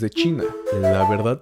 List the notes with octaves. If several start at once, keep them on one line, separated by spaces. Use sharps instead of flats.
E4
A4
C5
E5
A5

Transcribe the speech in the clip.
de China. La verdad